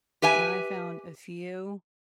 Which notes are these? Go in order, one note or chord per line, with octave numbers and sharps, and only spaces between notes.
G4 B4 E5 G#5